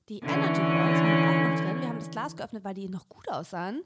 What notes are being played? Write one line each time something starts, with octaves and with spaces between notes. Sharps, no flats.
D3 E3 C#4